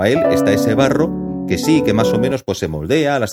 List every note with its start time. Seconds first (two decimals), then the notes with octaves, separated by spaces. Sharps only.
0.15 E5
0.24 C#3 B4 D5
0.49 B3
0.74 D2
0.99 F#3
1.24 C#3
1.49 B3
1.63 A4
1.74 D2 B4
1.99 F#3 B4